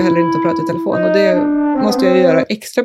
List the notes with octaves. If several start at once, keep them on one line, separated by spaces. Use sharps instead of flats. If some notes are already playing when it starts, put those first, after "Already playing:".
Already playing: E4
D#4
D4
C4
B3
C4